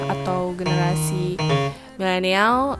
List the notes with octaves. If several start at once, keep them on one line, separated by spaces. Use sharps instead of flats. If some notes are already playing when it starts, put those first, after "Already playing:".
Already playing: C#3
D#3
D#3
C#3